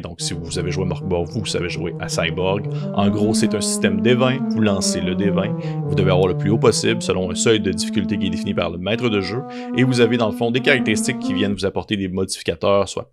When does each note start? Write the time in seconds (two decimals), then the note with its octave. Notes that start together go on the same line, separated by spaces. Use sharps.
0.20 D#3
0.30 D3
0.40 C#3
0.50 D3
1.01 D#3
1.09 E3
1.18 D#3
1.28 E3
1.37 D#3
1.46 E3
1.55 D#3
1.64 E3
1.73 D#3
1.83 E3
1.91 D#3
2.01 E3
2.10 D#3
2.19 E3
2.28 D#3
2.37 E3
2.46 D#3
2.56 C#3
2.61 D3
2.81 G3
2.97 G3
3.00 G#3
3.21 A3
3.41 G#3
3.82 A3
4.21 A#3
4.41 A3
4.61 G#3
4.81 G3
5.01 F#3
5.21 F3
5.42 E3
5.61 D#3
5.82 D3
6.22 D3
6.62 E3
6.75 E3
6.82 F3
7.02 F#3
7.21 A3
8.94 A#3
9.03 B3
10.57 A#3
10.62 B3
10.78 A#3
10.84 A3
11.04 A#3
11.23 C4